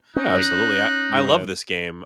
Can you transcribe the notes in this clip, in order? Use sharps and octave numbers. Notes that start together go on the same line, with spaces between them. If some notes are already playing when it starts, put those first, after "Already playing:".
C#4 D#4 F#6